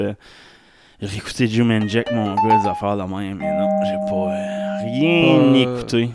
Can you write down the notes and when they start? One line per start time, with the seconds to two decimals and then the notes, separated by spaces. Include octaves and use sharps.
1.81 D#5
2.06 D5
2.25 G#4
2.37 A5
2.50 A5
2.64 G#5
3.40 G3 D#5 G5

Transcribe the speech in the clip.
euh, j'ai écouté Juman Jack, mon gars, des affaires de même, mais non, j'ai pas euh, rien Euh, écouté.